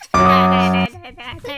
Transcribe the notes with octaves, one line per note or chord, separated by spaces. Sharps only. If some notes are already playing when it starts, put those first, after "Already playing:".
F#2 F#3 D6
D#6